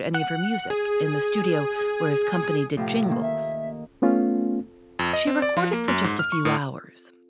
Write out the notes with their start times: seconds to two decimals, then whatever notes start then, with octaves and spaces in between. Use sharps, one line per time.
0.14 F#5
0.70 G#4
2.77 A2 C3 F3
3.06 D#3 A#3
3.21 E5
4.02 A3 B3 C#4 F4
4.99 F2
5.13 D#5
5.27 C4
5.42 D5
5.57 F3
5.73 A#3
5.88 F#2
6.04 G#2
6.19 F6
6.32 C#6
6.45 A2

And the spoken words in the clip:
any of her music in the studio where his company did jingles. She recorded for just a few hours,